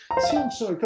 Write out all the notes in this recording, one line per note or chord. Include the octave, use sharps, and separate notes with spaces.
A#5
C5
F5
E5
G5